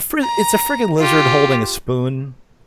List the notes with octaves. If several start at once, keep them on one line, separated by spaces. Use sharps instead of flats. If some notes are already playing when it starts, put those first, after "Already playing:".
A#5
F4 G4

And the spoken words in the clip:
fri- it's a friggin' lizard holding a spoon,